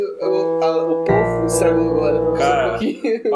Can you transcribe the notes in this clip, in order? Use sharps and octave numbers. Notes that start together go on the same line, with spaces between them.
E3
A#1 A#6 B6
E3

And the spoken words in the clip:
O, a- o povo estragou agora pra você Cara, um pouquinho.